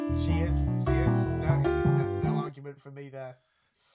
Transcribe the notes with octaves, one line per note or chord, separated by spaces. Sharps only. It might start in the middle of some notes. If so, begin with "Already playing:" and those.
Already playing: D4 E4
E1
E2 C#3 E3
C#2
B2 F#3
C2 E4 F#4
A#2 G3 C4
E1
D2 C#3
D2 F4 G4
C#3 E3 G3
G2
D#3 F#3 A3